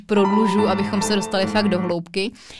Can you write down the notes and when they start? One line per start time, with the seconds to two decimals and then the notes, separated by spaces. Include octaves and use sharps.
0.16 G3 A#5
0.25 B5
0.33 A#5
0.58 G#2 A5
1.01 A3 A5
1.43 G#2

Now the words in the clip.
prodlužu, abychom se dostali fakt do hloubky.